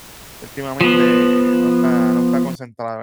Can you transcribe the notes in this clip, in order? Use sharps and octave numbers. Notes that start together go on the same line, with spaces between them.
F3 B3